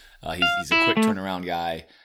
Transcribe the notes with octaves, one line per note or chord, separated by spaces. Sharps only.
F5
E4
A3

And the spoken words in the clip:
Uh, he's he's a quick turnaround guy,